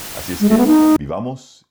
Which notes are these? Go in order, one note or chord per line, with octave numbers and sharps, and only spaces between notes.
G#3
A3
B3
D#4